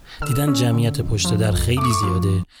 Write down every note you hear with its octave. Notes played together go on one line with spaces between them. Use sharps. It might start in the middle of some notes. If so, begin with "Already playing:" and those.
D3 E6
C#4
D3
F2
F3
F2
A3 D6
C#6
D6
F3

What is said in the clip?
دیدن جمعیت پشت در خیلی زیاده.